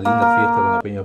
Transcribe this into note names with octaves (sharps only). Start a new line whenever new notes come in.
A#3
A#4